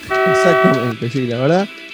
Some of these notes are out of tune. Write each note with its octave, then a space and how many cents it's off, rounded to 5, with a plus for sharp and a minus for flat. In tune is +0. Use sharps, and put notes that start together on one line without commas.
F#4 +45 E5 -25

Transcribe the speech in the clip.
Exactamente, sí, la verdad.